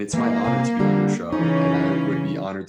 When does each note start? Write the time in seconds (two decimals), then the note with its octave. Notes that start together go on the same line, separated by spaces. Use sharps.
0.13 E3 G#3 A#3
0.44 C3 F5 G#5
0.79 D3 G3
1.33 C#3 E3 C#4 D#4